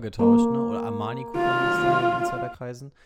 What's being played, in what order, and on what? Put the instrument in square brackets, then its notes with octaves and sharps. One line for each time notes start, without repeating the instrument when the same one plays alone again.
[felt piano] A#3
[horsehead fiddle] F4